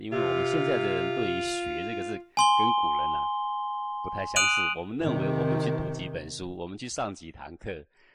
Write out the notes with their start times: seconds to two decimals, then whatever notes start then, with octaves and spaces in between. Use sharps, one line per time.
0.12 C3 F4
2.37 G#5 C6 G7
4.36 D#6 F#6 D7 D#7 F7 F#7
5.01 C3 D#3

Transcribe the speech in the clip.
因为我们现在的人对于“学”这个字跟古人啊不太相似。我们认为我们去读几本书，我们去上几堂课。